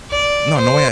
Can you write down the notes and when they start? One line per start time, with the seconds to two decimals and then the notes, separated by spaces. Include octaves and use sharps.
0.10 D5
0.57 C5